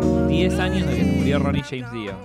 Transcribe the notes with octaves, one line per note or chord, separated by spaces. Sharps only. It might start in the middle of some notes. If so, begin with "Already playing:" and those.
Already playing: D#2 C#3 F#3 A#3 D#4
F2 D3 G3 C4